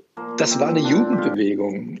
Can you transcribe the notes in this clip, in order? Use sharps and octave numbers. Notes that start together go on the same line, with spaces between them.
A#2 F3 A#3
A#3
C4
A2 F3 D4
G4
F4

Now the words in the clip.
das war eine Jugendbewegung.